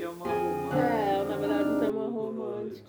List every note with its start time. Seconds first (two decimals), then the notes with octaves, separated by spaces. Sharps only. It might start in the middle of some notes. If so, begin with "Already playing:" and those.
0.25 F2 G#4 G#5
0.71 D3 C4 D4 F#6
1.44 C3 D4 D#4 F6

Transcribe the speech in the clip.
tema romântico. É, na verdade, o tema do- romântico.